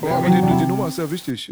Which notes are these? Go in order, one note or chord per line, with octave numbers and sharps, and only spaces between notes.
C3 G4
F#3 C4
C3 D4
E4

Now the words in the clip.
Ja, aber die, die Nummer ist sehr wichtig.